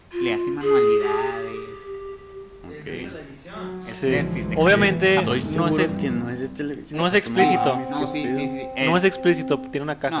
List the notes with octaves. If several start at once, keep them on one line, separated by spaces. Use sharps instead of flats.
F4
G#4
G4
G4
F#3
B1 F2 D3 E3 F3 G#3
G1 G#2 B2 D#3 E3 G#3
G1 G#2 E3 G#3 A3
E2 D3 D#3 G#3
G#2 E3 F3 G3 A#3 C4
C4 F#5